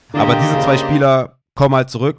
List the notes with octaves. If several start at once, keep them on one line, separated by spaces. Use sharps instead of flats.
D3 A#3 D4 G4 C5 D#5
C#3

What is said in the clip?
Aber diese zwei Spieler kommen halt zurück.